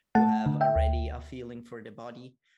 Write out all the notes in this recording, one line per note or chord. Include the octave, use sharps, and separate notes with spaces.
A3 F#5 A5
D3
E5 G5
D2